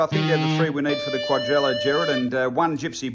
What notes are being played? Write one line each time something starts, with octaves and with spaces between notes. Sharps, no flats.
D#3
D5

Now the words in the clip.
I think they're the three we need for the quadrella, Jared, and uh, one Gypsy